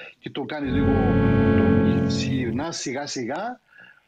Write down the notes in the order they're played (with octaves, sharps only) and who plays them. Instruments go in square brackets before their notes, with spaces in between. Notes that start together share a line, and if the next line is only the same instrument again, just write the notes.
[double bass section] F1 G2 F3 [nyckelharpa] A3 C#4